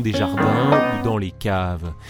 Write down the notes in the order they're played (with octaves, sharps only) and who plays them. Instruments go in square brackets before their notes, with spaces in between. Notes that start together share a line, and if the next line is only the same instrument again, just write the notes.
[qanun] C#4
[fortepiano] G2 D#3 [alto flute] B3
[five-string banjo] D#4 [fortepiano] D#5 D6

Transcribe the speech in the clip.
des jardins ou dans les caves.